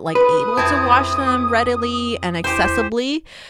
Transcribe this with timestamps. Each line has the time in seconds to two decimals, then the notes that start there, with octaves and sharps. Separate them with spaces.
0.15 B4 D#6
0.57 F2 C4 E4
2.44 E2 G4 C5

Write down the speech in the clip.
like able to watch them readily and accessibly.